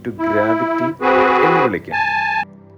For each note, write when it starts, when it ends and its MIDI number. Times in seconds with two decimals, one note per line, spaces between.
0.19 0.89 64
1.01 1.65 60
1.01 1.65 66
1.01 1.65 68
1.01 1.65 71
1.92 2.41 80
1.92 2.41 81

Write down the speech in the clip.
ടു ഗ്രാവിറ്റി എന്ന് വിളിക്കാം.